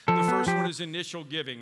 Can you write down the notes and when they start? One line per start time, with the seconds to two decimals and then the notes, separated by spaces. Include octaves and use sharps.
0.08 F3 A4
0.28 B3
0.47 F3 G4